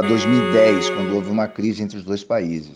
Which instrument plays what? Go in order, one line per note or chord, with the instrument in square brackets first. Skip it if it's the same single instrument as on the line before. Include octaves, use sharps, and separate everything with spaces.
[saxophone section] F#3 G#4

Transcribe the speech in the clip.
2010, quando houve uma crise entre os dois países.